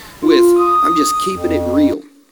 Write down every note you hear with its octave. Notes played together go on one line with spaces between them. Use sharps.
F4
D#6
F2